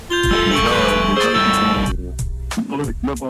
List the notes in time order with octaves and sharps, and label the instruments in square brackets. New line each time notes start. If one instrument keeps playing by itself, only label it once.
[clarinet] F4 [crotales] G6 F7 G7
[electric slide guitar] G3 G#4 A4 [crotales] E6
[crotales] C#6 D7 F#7
[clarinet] B4 [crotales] G6
[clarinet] G#4 [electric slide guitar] C5 [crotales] E6 A6
[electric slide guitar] G3 E4 A4 [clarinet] E6 [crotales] G6